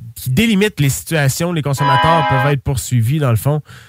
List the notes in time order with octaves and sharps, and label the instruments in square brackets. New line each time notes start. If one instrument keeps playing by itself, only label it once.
[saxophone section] C4 [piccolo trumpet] D#5 [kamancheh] G#5 [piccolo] B5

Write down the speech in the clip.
qui délimitent les situations. Les consommateurs peuvent être poursuivis dans le fond.